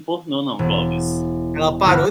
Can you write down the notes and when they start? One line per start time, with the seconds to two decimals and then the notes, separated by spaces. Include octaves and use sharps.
0.59 E1
1.85 G1 B3 E4 A#4 F6 F#6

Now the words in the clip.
pornô, não, Clóvis. Ela parou